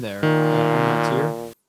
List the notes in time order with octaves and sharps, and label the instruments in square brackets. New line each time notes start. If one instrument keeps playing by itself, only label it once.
[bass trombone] A#2 [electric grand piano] D#3